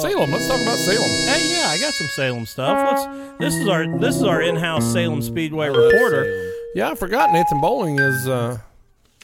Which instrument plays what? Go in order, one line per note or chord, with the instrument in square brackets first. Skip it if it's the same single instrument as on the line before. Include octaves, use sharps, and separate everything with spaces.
[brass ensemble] C3 D#3 E3 [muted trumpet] C#5
[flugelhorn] C#4
[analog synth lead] E3 [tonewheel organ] A#5
[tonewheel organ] C3 C#4 F4
G#4 B4 C5
[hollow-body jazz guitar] A#2
[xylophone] A#4
A6
G#5
G6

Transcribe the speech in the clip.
Salem. Let's talk about Salem. Hey, yeah, I got some Salem stuff. Let's. This is our this is our in-house Salem Speedway I love reporter. Salem. Yeah, I forgot Nathan Bowling is. Uh,